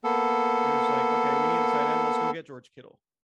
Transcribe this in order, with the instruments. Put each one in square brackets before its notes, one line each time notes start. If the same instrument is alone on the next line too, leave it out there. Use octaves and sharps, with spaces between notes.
[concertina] A#3 B3 A4